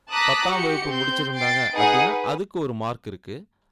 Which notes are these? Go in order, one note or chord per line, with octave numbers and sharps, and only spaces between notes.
A5 A#5 D6 D#6 F#6 B6
F#4 G4 C#7
C4 C6 G6
G5 A6 C7 D7
D#4 G#4 B4 F#5 D#6
B4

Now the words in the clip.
பத்தாம் வகுப்பு முடிச்சிருந்தாங்க அப்படின்னா அதுக்கு ஒரு மார்க் இருக்குது